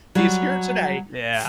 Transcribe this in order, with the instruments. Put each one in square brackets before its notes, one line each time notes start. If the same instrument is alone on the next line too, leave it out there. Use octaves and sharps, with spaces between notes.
[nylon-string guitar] F#3 G3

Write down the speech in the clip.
He is here today, Yeah.